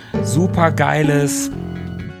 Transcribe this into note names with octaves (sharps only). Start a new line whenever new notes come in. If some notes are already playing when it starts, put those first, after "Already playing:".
G#2 D#3 G3 A3
C#4
F1